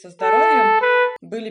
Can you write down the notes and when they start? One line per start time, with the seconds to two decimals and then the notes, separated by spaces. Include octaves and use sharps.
0.22 A4
0.81 B4